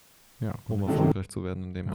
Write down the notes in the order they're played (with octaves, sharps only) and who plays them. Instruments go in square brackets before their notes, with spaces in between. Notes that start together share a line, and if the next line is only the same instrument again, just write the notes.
[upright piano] C3 D#3 F#3 A3 A4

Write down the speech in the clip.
Ja. Um erfolgreich zu werden in dem ja.